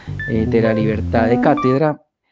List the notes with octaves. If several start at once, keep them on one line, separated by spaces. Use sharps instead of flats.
G1
A6
E2
B2
C5
C#3
F2
B3
B3
D4
D6